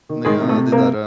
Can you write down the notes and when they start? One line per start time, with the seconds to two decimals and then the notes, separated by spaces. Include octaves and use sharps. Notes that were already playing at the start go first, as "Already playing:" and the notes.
0.09 D#3
0.25 D#3 G#3 G#4
0.40 C3
0.49 A3 A4
0.57 C3
0.72 C3 A#3 A#4